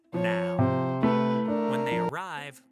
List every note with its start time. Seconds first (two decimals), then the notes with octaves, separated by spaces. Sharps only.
0.14 F3 C#5
0.59 C3 C5
1.02 A3 B4
1.47 D4 A#4
1.91 F3